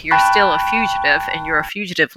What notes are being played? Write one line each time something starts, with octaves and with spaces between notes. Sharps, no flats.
G5 A5 B5 C#6 F#6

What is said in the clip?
You're still a fugitive, and you're a fugitive